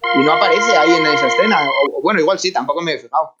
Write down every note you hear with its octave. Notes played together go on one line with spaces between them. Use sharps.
F4 A#4 F5 C6